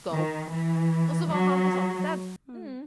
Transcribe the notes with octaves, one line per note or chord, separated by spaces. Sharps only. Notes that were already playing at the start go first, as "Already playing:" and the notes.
D#3
E3
F#3